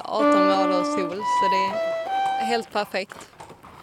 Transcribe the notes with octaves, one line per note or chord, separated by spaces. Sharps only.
D4
D4
B5
E5
G5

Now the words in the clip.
18 grader och sol så det är helt perfekt.